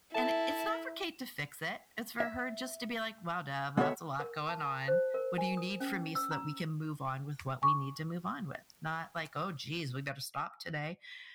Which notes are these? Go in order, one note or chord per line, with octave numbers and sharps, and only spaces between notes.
E4 A4 E5 A5
E5
G#3 B3 F#4 A4 C#5 E5
A#4
A5
C5
A#4
G#5
D#6
C#4
E6
A#5
G#5 C#6 D6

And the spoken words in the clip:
And it's not for Kate to fix it. It's for her just to be like, wow, Deb, that's a lot going on. What do you need from me so that we can move on with what we need to move on with? Not like, oh, geez, we better stop today.